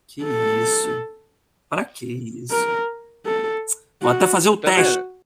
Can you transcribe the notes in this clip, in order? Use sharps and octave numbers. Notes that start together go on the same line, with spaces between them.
A4
A#4
A4
F#4
F#4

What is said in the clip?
Que isso. Pra que isso? Vou até fazer o Tá teste.